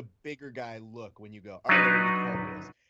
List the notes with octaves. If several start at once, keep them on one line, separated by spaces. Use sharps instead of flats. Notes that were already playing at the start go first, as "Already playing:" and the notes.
F#3 D4 D#4 B4